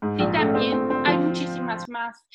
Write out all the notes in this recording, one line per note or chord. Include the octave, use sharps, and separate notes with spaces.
G#2
A#1
A3
C4
C4
C4
F3